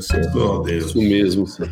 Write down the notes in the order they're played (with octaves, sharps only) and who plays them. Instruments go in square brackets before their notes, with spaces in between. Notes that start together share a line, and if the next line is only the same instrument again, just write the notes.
[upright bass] E2 [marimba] C#3 F3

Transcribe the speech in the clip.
Senhor. Oh, Deus. Isso mesmo, Senhor.